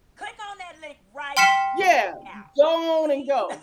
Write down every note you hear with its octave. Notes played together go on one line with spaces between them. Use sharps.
G5 C6 F6 B6 C#7 E7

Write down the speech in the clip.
Click on that link right Yeah. now. Go on and go.